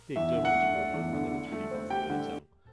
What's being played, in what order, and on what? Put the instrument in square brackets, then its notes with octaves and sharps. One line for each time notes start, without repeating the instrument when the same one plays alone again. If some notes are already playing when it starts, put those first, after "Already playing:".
[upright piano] E2 [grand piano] E5
[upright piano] D3
[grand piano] F#5
[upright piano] A3
D4
E2
D3
D3
A3
C4
[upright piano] G4 [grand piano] G5
[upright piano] D3